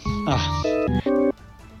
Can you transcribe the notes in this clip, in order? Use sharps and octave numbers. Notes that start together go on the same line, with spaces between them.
G#3 C#6
E2 D3 A#5 D6
D#4 A4 B4 D#5 E5
D#2 B2 F#3 G3 B3 G#5
C4 D4 G4 C#5